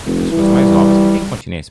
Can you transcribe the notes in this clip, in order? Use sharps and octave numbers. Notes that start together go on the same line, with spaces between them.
F1
E3 G3